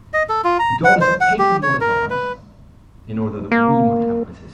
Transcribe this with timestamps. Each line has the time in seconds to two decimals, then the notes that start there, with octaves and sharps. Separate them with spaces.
0.13 D#5
0.29 A4
0.44 F4
0.59 A#5
0.84 F#5
1.01 C5
1.21 F#5
1.39 G4
1.63 C#5
1.81 A#4
2.10 B4
3.51 A#3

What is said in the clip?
God has taken what is ours in order that we might have what is His.